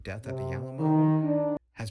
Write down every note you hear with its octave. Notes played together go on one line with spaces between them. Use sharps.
C3
D#3
D4